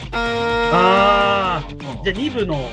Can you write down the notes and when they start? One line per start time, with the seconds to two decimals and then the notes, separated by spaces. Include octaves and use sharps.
0.13 A#3 A#4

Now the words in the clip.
あー、うんじゃあ2部の、